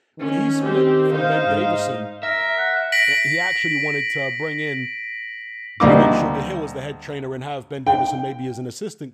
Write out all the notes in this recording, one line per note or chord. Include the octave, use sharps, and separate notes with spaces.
D#3 C#4
C4 G4 C5
D#4 C5 F5
G#2
A#4 E5
F#5
A#6 B6 D7 F#7
D2 G3 A#3 D#4 D6
G5